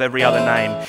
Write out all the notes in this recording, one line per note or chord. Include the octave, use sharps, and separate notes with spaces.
C#3 E3 A3 B4
B4
C5
B4